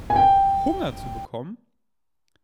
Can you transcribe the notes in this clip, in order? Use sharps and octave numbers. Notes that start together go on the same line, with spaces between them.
G#5
G5